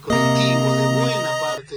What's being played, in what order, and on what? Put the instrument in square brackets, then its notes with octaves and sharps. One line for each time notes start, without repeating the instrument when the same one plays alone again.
[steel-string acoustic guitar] C3 A#3 [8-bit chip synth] D#5 A#5